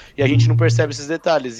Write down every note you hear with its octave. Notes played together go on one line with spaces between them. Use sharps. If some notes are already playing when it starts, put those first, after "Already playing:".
B2
C#4
A#2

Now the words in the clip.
e a gente não percebe esses detalhes.